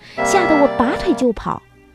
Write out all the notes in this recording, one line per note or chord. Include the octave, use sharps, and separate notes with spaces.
C3 G3 A#3 E5
D5